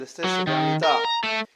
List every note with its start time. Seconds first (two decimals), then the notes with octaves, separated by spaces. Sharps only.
0.24 F#3
0.47 D#3
0.84 A#4
1.05 A#5
1.24 A3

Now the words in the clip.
le stesse penalità